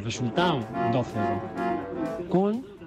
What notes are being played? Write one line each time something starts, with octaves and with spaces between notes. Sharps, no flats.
A2
F#3 A#3 C#4 F4
A2
F#3 A#3 C#4 F4
A2
F#3 A#3 C#4 F4
A2
F#3 A#3 C#4 F4
G2
E3 A3 C4